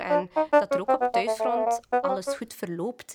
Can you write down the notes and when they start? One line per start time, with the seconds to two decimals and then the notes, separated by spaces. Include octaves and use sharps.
0.10 D4
0.36 D#4
0.53 D4
0.71 C#4
0.88 C4
1.01 B3
1.14 A#3
1.27 A3
1.40 A3
1.49 A#3
1.57 A3
1.66 A#3
1.93 B3
2.04 C#4
2.09 C4
2.27 C#4